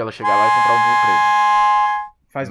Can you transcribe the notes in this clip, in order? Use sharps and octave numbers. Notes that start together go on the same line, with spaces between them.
G#5 C6